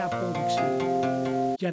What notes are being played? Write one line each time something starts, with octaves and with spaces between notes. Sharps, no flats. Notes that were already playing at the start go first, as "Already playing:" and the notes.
Already playing: F3
A#2
F3
C3 G#4
F3
C3
F3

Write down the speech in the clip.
απόδειξη για